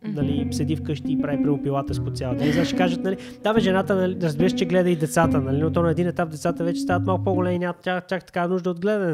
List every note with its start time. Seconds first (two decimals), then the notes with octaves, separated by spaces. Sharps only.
0.21 F#2 C#3 C4
0.30 B3
0.38 A#3
0.47 B3
1.05 C4
1.19 C#4
1.32 C4
1.47 D4
1.88 E2 B2
2.31 C#4
2.45 D4
2.58 C#4
2.73 B3
3.56 G2 D3 A#3
4.40 B3
5.24 F#2 C#3 C4
6.49 C#4
6.91 G#2
7.34 D4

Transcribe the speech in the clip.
нали, седи вкъщи и прави прямо пилата с по цял ден. Значи кажат, нали, да, бе, жената, нали, разбираш, че гледа и децата, нали, но то на един етап децата вече стават малко по-големи нямат чак, чак така нужда от гледане,